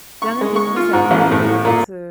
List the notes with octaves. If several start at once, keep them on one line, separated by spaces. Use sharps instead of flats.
C#6
G#3
C#6
F4
G#2
A1
A2
A#2